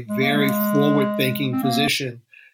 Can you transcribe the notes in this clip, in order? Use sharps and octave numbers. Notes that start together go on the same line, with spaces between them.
G#3
A#3
G#3
C4
A#3